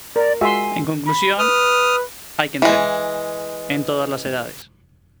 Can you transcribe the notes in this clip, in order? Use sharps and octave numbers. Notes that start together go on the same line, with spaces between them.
A#4 D5
G#3 F4 F#4 E5 G#5 C6
B5
B4 D#6 F6
E3 G#3